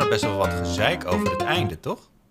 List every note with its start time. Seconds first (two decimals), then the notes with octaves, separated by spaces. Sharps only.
0.01 G#4
0.23 D4
0.44 F2
0.78 D#2
1.12 G#3
1.26 C5
1.40 F4
1.55 G#2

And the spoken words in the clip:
nog best wel wat gezeik over het einde, toch?